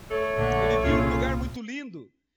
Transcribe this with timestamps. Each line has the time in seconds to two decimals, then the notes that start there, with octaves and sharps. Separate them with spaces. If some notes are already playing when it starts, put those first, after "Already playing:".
0.11 A3 C#5
0.37 A#1 D3
0.83 C2 A#2 C#3 F4